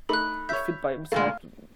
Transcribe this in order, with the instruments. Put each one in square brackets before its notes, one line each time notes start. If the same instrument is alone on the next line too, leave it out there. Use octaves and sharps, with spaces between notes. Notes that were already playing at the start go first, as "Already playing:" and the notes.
[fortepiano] A3 D#4 [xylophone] B5 F#6
[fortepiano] C#5 E5 [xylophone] G6 B6
[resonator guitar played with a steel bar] G2 A#2 G#3 [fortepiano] A3 [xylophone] F5 F6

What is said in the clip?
ich finde bei Insight,